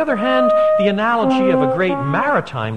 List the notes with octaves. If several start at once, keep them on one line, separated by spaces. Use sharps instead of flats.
D#5
C4
C#4